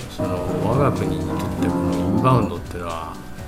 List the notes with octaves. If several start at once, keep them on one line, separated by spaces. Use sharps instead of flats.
G#1 D#5
F#2 D#3
G#1
F#2 D#3
F#1
F2 C#3 F3
F#1
F2 C#3 F3